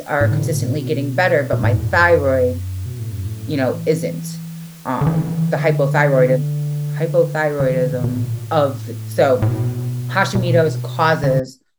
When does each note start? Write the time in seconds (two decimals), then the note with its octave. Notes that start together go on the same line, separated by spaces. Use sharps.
0.21 A2
0.32 D3
0.43 B2
0.54 A2
0.66 B2
1.53 B2
1.64 A2
1.75 E2
1.86 F#2
2.86 B2
2.99 A2
3.12 F#2
3.27 A2
3.73 E3
5.01 D3
5.07 E3
5.50 D3
7.60 D3
7.71 E3
7.82 D3
7.93 A2
8.04 B2
8.15 A2
9.42 A2
9.48 B2
10.35 B2
11.13 E3
11.24 D3